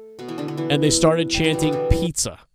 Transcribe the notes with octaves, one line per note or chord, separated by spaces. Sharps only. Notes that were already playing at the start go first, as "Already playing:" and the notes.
Already playing: A3
B2 B3
E3 E4
D3 D4
D3 D4
E3 E4
G3 G4
E3 E4
B2 B3
D3 D4
E3 E4
E3 E4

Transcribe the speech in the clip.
And they started chanting pizza.